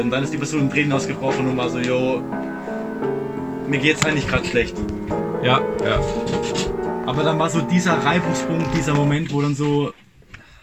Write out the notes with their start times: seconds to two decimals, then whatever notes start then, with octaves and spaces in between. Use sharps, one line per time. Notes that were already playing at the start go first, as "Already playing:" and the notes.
Already playing: B3 F#4 G#4
0.24 D#3
0.58 G2
0.92 A1 G4
1.28 A1 F#4 G#4
1.62 E3
1.98 C3
2.32 C2
2.67 A3
3.02 C#3 G4 A4
3.37 F2
3.72 G1
4.07 F#3
4.41 F3
4.76 G#2
5.11 A1 G#4 A#4
5.34 A4 B4
5.47 G#3
5.57 A4 B4
5.76 A#4
5.81 G3 G4 A4
5.98 G#4 A#4
6.15 A#2 G#4 A#4
6.33 G#4 A#4
6.50 A#1 F#4
6.65 G4
6.77 F#4
6.86 A#1
7.20 G3 G4
7.55 A#2
7.90 A#1 F#4 G#4
8.25 C4
8.60 C4
8.94 G3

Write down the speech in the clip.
Und dann ist die Person in Tränen ausgebrochen und war so, jo, mir geht's eigentlich gerade schlecht. Ja, ja. Aber dann war so dieser Reibungspunkt, dieser Moment, wo dann so